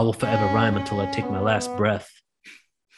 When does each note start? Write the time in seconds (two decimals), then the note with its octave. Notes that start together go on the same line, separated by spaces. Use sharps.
0.23 C#4
0.73 C#4
1.23 B3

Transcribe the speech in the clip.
will forever rhyme until I take my last breath.